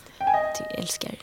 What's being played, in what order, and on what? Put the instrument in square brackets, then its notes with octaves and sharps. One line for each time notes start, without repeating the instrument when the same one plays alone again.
[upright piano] G5
G#5
D#5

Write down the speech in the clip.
Älskar